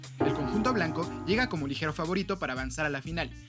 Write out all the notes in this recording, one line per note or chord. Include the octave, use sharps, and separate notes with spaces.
B2 D4 D#4 F4 G4 G#4